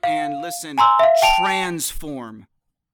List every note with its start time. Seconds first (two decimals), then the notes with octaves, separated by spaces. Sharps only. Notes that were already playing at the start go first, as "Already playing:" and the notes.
0.03 F5
0.78 G#5 A#5 C6 E6
0.99 E5 F5
1.22 G5 A5 D7 F7